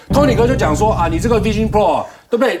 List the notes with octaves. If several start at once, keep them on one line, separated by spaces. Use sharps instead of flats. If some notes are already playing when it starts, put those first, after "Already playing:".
D1 B1 D3 G3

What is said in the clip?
Tony 哥就讲说啊，你这个 Vision Pro 对不对？